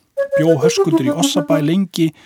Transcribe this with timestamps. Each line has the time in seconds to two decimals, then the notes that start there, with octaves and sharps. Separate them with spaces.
0.17 C#5
0.32 C#5
0.47 B4
0.62 A#4
0.77 G4
0.91 E4
1.05 D4
1.20 C#4
1.34 D4
1.49 D4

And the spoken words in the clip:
Bjó höskuldur í Ossabæ lengi